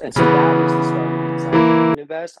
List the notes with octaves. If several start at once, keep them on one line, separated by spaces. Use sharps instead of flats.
C#3 E3 B3
E3 A#3 E4